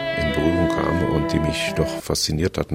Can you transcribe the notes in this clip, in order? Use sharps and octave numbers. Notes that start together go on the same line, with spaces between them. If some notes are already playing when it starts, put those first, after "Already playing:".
Already playing: C#3 E4
E3
G3
E3
G3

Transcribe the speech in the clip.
in Berührung kam und die mich doch fasziniert hatten.